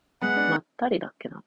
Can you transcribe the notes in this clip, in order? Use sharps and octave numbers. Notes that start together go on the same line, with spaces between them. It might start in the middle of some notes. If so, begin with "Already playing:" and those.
G#3 B3 F#5
D4